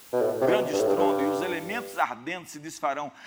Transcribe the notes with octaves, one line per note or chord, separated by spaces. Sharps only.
B2
A2
C3
B2
G2
A2
G2
G2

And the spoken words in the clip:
grande estrondo, e os elementos ardentes se desfarão,